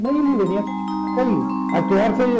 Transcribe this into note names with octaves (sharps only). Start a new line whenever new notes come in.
C4 C6
G3 C6
D#4 A#5
G3 G#5
D#4 A#5
G3 C6
C4 C#6
C4 C6
G3 A#5
G3
G3